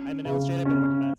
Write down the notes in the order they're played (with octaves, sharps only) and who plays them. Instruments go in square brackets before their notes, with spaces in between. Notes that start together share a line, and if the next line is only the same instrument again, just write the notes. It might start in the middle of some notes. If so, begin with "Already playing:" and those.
Already playing: [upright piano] C#4
C#3
C#4